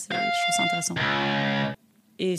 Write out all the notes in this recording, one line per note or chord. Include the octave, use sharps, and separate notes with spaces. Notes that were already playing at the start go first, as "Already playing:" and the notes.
F5
C#2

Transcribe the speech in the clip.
je trouve ça intéressant. Et